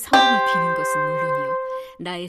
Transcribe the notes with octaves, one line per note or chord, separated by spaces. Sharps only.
G4 C5